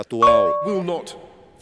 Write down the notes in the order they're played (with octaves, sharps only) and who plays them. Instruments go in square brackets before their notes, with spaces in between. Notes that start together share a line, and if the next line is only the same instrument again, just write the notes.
[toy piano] D5 C#6